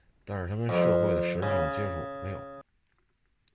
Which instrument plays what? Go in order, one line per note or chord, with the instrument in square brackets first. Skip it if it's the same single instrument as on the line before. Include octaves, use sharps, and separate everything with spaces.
[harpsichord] F2
C#3